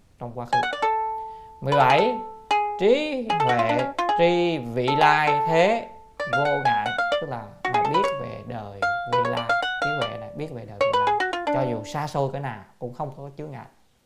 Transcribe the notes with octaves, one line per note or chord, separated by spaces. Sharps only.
G#5
F#5
D5
A4
B4
A4
G#4
A4
G#4
G#4
A4
F#4
F4
D4
C#4
F4
G#4
A4
G#4
A4
D5
F5
F#5
G#5
F#5
F5
D5
F#4
G#4
A4
B4
C#5
F5
B4
C#5
D5
F5
F#5
F5
D5
C#5
B4
G#4
F#4
F4
D4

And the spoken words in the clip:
trong quá khứ. 17 trí huệ, tri vị lai thế vô ngại, tức là ngài biết về đời vị lai, trí huệ này biết về đời vị lai, cho dù xa xôi cái nào cũng không có chướng ngại.